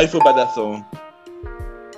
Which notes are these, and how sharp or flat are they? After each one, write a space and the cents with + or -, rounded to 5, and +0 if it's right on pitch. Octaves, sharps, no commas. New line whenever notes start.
A5 +0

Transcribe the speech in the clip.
you feel about that song?